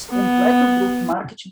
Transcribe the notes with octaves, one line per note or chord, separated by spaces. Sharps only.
B3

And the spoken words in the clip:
completa o growth marketing